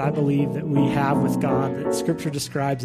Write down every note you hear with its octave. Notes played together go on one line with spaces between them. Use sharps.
D#3 F#3 A3
D#3 F#3 A3
B2 F#3 A3 C4 D#4
B2 F#3 A3 C4 D#4
A#3 C#4 F#4 A4 C#5
A#3 C#4 F#4 A4 C#5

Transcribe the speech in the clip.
I believe that we have with God that Scripture describes